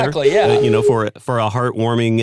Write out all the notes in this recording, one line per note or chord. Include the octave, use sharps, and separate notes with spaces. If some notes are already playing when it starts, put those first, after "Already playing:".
G#4